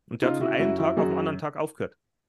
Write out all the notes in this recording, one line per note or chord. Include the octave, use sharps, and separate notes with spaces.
C#3 D#4 F4
E4 F#4
F#2 E4 F#4
E4 F#4
F#2 F#4 G#4